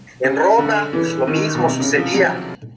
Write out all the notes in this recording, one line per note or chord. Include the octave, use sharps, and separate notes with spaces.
C#3
D3
E3
D#3
B2
C3
C#3
F3
F#3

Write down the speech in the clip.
En Roma, pues lo mismo sucedía.